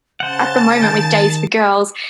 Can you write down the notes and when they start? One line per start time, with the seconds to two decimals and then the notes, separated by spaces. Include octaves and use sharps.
0.20 C#3 C5 F#5 A5 A6
0.82 D#3 G6